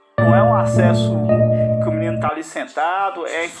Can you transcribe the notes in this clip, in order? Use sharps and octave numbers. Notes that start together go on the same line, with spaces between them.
A#2 A3 D5
A#2 A3
A#2 A3 D#5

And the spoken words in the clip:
Não é um acesso que o menino está ali sentado, é